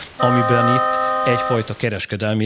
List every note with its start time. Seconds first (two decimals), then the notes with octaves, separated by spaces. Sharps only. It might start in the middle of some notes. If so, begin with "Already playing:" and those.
0.19 C4 D#5